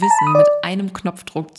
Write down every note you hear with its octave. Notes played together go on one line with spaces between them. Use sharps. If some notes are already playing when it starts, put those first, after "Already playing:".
A#5
A5
B5
D#6
D5